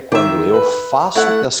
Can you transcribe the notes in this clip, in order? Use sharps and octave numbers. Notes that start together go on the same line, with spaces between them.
D#3 G4 E5
B4
A3 E4 F#5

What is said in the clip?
quando eu faço que as